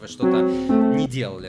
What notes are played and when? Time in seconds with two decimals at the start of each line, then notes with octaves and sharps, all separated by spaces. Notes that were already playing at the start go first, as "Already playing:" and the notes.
0.22 F#3 C4
0.69 A3 C4